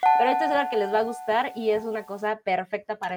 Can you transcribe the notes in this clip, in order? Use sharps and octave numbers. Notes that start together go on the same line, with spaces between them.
F#5 A5